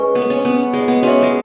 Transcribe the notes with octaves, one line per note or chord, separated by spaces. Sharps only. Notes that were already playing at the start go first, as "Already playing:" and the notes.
Already playing: G#3 C#4 B4 G#5 C#6
B3
C#4
B3
G#3
B3
C#4 F#4 C#5 E5
G#3